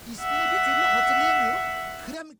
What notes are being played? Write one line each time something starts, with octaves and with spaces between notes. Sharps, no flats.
E5 F#5